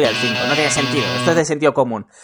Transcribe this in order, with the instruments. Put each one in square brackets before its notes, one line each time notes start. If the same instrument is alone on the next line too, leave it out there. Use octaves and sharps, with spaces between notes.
[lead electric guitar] A2
B2
B2
D3
B2
B2
B2